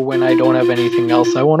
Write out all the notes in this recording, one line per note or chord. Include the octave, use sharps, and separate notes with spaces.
F4
E4
E4
F4
F4
F4
E4
F4